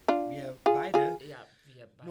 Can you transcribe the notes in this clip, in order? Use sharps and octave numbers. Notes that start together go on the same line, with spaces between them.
D4 F4
F4 G#4
F4 G#4